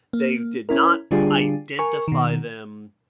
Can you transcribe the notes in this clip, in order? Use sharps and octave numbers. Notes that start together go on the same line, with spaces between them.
A#3
C#4 E4 A#4
D3 G3 D4 F4 G4 G#4
A#4 G#5 C#6
B2 D#3